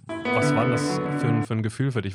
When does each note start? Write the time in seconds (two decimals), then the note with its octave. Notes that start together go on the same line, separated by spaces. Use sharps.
0.09 E4
0.25 B3
0.42 D3
0.57 B3
0.73 D3
0.89 F#3
1.05 D3
1.21 D3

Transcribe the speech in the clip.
was war denn das für ein, für ein Gefühl für dich?